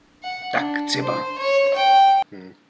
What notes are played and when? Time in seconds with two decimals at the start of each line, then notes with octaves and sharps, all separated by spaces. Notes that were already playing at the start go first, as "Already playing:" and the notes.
0.23 F#5
0.56 D4
1.02 C5
1.38 C#5
1.74 G5